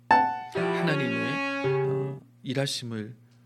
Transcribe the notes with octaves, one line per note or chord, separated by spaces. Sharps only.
F#5 A5
F3 G3 E4 F#4 G4
C#4
C#3 G4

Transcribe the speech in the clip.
하나님의 어, 일하심을